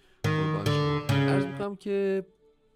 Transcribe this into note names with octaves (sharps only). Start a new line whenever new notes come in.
D#3
D3
C#3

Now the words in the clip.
قربان شما. عرض می‌کنم که